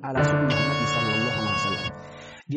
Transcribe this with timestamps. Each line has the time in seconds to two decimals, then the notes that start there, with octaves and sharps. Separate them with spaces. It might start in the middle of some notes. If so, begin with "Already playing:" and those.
0.15 F#1 D3 D5
0.52 C#5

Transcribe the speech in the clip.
ala sunnah Nabi Sallallahu Alaihi Wasallam. Di